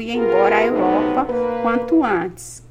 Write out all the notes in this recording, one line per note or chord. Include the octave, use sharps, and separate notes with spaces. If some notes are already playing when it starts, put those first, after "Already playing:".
B3 F4 G4 G#4 A#4
C3 F#3 A3 B3 D#4
A#3 B4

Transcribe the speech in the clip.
ir embora à Europa quanto antes.